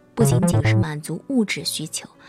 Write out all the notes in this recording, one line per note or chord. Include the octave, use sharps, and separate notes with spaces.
C#3
B2
F3
A2
A2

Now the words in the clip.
不仅仅是满足物质需求，